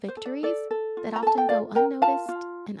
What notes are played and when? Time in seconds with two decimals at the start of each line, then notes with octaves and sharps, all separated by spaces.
0.08 C5
0.17 A4
0.25 D5
0.43 A4 D5
0.71 A4
0.97 F4
1.16 A#5
1.23 A4 A5
1.38 G5
1.49 F4 D5 F5
1.75 A#4 G5 A#5
2.02 F4 F5 A5
2.29 F4